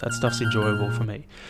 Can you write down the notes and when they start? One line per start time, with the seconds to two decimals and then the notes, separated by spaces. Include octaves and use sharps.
0.09 A#2 F6
0.27 A#2 G6
0.44 A#2 F6
0.62 G#3 F6
0.79 A#2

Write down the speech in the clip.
That stuff's enjoyable for me,